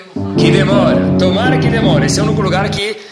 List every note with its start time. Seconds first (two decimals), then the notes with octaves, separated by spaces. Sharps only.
0.16 G2
0.35 D3 F3 A3 C4
0.53 C#2
0.71 B2 F#3 B3 D#4
0.90 F#2
1.08 C#3 F#3
1.26 G2
1.44 D#3 G3 C4
1.63 C#2
1.81 C3 D#3 G3 A#3
2.00 F#2
2.17 D#3 G#3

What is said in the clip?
Que demora. Tomara que demora. Esse é o único lugar que